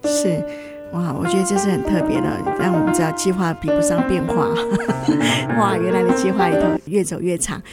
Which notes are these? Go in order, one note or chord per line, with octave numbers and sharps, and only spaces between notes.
D4
F4
G4
D#4
D4
D#4
F4
G4
F4
D#4
F4
D4
C4
A#3
C3
D3
A#2
C3
A#2
A3
A#3
C4
G4
D4
D#4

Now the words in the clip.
是，哇，我觉得这是很特别的，让我们知道计划比不上变化。哇，原来的计划里头越走越长。